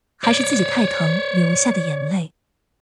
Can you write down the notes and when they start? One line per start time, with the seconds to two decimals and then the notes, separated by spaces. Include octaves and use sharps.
0.24 C#5 D5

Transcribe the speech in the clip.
还是自己太疼流下的眼泪。